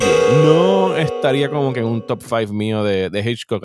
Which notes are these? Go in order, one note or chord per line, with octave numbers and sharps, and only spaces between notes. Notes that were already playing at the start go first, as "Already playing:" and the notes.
B3 C#4 F#4 G#4 A#4 C5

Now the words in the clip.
bien. No estaría como que en un top 5 mío de, de Hitchcock.